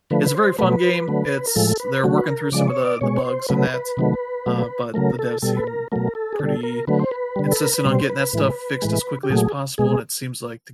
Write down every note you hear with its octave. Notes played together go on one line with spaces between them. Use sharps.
D3 F3 A3 B4
B4
C5
B2 F#3 A3 B4
D3 F#3 A3
A#4
A2 F3 G#3 A4
B4
D3 F#3 A3 F#4
B4
A#4
C#3 F3 G#3 D5
C#5
D5
B2 G#3 C#5
C5
C#3 F#3 A3 B4
B4
C3 D#3 F#3 A3
B2 F#3 A3
C#3 F#3 A3 A#4
A4
B2 G3 A4
B4
A#4
B2 F#3 A3 A#4
A4
G#4
D3 G3 A4
A#4
D3 F#3 A3 B4
C5
B4
D3 G3
A4
A#4
B4
B2 G3 C5
B4
A2 E3 G#3
A2 E3 G#3
G4
A#2 F#3 A3 G#4
B2 G#3 G#4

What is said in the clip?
it's a very fun game. It's they're working through some of the the bugs and that, uh, but the devs seem pretty insistent on getting that stuff fixed as quickly as possible, and it seems like the